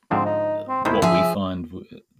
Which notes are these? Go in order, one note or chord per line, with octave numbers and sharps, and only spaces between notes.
G#2 D3 F3 C4
D#4
C4
D#2 D#3 A3 E4 C5
D3 F3 G#4 E5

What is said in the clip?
uh, what we find